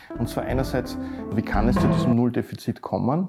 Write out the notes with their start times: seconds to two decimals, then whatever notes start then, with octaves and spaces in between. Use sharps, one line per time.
0.10 E4
0.15 E2 D4
0.38 E4
0.50 E2
0.61 D4
0.84 C4
1.19 A3
1.54 G2 G3
1.76 E3
1.88 A3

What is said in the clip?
Und zwar einerseits, wie kann es zu diesem Nulldefizit kommen?